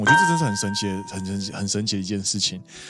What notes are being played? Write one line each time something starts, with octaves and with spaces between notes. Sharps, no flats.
A#5 G6